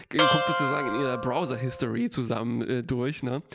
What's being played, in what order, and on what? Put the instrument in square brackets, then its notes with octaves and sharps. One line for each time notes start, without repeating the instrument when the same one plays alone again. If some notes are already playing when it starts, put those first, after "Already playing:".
[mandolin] C5 D5 F5